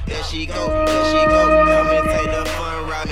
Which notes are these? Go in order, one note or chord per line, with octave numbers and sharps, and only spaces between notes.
D#4 D#5